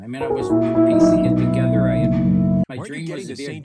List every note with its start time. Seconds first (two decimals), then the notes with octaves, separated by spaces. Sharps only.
0.21 A#4
0.30 G#4
0.40 F#4
0.50 A#2 E4
0.75 A#2 E4
0.92 D#4
1.00 B1 E4
1.25 B2
1.50 B2
1.75 B1
1.99 F#1
2.25 F#2